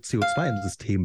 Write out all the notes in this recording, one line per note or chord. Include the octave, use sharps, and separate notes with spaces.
F5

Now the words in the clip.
CO2 im System